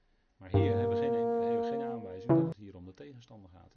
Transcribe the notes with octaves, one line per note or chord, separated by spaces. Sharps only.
G2 A#3
C#3 E3